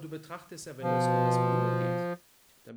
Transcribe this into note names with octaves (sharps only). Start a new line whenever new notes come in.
B2 F3